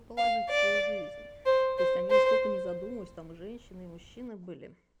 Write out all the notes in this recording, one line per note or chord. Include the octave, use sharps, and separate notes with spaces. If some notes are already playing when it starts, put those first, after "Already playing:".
F5
D5
C5
C5
C5